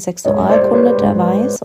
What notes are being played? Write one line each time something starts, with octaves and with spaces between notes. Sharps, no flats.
G#2 C#5 D#5
C5 D5
G3
B4 C#5
G#2